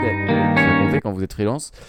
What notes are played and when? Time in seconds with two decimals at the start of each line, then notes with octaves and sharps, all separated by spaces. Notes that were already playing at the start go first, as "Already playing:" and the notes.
Already playing: G2 G3 D#4 D#5
0.29 G2 D#3 A#3
0.56 C#4 C#5